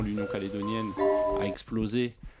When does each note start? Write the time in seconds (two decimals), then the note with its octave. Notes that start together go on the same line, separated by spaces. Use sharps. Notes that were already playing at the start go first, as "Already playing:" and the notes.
0.18 B4
0.62 C6
0.97 D4 G4 D#5 F5 B5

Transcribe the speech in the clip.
l'Union calédonienne a explosé